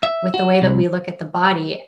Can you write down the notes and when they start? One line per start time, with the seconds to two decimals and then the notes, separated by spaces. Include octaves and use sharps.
0.03 E5
0.34 F#4
0.62 C2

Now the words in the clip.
with the way that we look at the body.